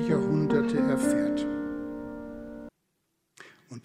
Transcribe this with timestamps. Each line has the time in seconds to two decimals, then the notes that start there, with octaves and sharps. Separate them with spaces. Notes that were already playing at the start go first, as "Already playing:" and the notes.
Already playing: A#3
0.10 G3
0.50 A#3
0.76 C4
1.03 D4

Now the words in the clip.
Jahrhunderte erfährt. Und